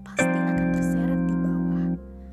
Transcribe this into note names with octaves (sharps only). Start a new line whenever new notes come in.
F3 C4 D#4 C5 D5